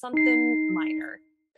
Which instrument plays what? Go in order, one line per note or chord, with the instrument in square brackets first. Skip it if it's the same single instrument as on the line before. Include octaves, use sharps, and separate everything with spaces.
[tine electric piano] D#4 C7